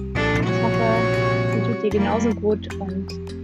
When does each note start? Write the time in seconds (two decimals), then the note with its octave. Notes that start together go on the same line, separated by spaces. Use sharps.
0.15 A#2 F3 D4 A4
0.44 F#4 C#5
1.96 G3 A#3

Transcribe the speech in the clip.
ich hoffe, sie tut dir genauso gut und